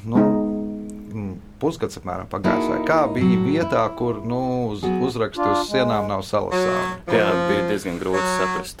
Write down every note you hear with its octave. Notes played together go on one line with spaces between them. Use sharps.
G#3 B3 D#4
A#3 D#4 E4 F#4 G#4 A4
A2 F#3
E4
F#3 B3 F#4 G#4
D4 F4
G#3
F#3
F3
F#3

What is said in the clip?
nu, mm, pusgads apmēram pagājis. Kā bija vietā, kur nu, uz, uzraksti uz sienām nav salasāmi? Ko Jā, tad bija diezgan grūti saprast.